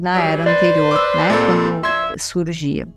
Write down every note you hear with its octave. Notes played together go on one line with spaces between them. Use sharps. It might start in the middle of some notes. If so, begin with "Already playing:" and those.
E3 F#3 G3
B4 C5 D5
D6 E6
A#2 G3 G#3 C4 A4
F3 D4 E5 C6 G#6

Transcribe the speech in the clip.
na era anterior, né? Quando surgia.